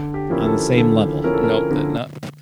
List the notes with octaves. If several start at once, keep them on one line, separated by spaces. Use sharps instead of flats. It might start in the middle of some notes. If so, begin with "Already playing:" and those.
Already playing: D3
G4
F3 A#3 C#4 E4
A4
D3 A4
F3 A#3 C#4 E4 A#4
A4
A#4
D3 A#4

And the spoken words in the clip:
on the same level. Nope, that not